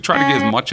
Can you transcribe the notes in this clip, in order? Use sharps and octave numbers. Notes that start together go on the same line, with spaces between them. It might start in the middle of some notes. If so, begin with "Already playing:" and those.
C#4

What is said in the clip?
try to get as much